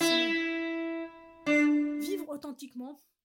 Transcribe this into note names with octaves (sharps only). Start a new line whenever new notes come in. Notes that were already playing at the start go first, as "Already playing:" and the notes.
E4
D4